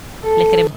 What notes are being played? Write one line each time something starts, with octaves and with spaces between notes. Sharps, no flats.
A4